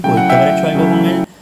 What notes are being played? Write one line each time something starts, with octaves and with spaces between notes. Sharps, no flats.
C#3 F#3 A3 E4 G5
F#5
E5 G5
C#3 F#3 A3 E4